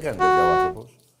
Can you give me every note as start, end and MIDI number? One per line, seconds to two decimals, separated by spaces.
0.21 0.66 66